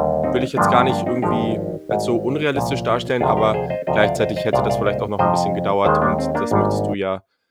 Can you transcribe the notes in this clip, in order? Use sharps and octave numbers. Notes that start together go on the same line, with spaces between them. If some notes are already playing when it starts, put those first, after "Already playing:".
Already playing: D#2 D3 G3
C4 D#4
G2 D3 F3 G#3 A#3 D4
C4
A#3 D4
C4 D#4
G#1 G2 F3 G#3 D#4 G4
G#1 G#2 G3
C2 A#2 F3
D2 C3 F3 F4 G#4
G4 A#4
G#4 C5
C5 D#5
D2 C3 F3 C5 D#5
D5 F5
C5 D#5
C5 D#5
C2 A#2 G#3 D5 F5
D5 F5
C5 D#5
F2 C3 F3 C5 D#5
D#2 D#3 G#3 G#4 C5
A#3 D4
C4
A#3 D4
G#1 G#2 G3